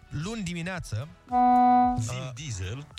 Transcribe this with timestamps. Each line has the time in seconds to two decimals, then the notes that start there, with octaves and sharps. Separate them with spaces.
1.30 B3